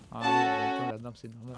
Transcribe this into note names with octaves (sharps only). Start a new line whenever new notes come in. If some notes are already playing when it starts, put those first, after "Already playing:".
C#4 F#4 A4 F#5 A5